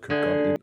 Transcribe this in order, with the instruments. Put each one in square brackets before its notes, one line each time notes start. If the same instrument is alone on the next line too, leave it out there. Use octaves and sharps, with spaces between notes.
[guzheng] D3 G#4